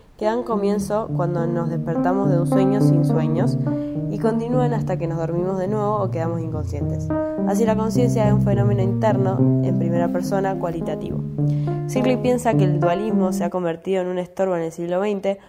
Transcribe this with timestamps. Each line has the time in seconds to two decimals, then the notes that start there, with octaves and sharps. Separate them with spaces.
0.23 F4
0.52 G3
0.80 D#2
1.09 D3
1.38 A#3
1.67 D#3
1.95 C4
2.24 D3
2.52 C4
2.81 D3
3.10 A#3
3.38 C3
3.67 D4
3.95 D#3
4.24 A#3
4.53 D3
4.81 D#2
5.10 D#3
5.38 G#3
5.67 C3
5.95 A#2
6.25 F3
6.53 F2
6.81 D#3
7.10 D#4
7.38 G3
7.68 C2
7.95 C3
8.25 C2
8.53 A#2
8.81 A#3
9.10 C3
9.39 C3
9.67 G3
9.96 C4
10.25 D#3
10.54 F4
10.81 G#3
11.10 D2
11.38 D3
11.67 F4
11.96 G#3
12.25 D#2
12.53 D3
12.83 F4
13.10 G3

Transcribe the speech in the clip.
que dan comienzo cuando nos despertamos de un sueño sin sueños y continúan hasta que nos dormimos de nuevo o quedamos inconscientes. Así la conciencia es un fenómeno interno, en primera persona, cualitativo. Sigley piensa que el dualismo se ha convertido en un estorbo en el siglo XX